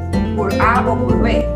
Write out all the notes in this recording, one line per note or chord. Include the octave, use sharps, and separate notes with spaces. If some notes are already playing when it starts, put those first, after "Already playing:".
Already playing: E3
D2 B4
D2 B4
G3 B4
G2 B3 B4
B4
G3 A3 A4
D4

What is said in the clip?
por A o por B.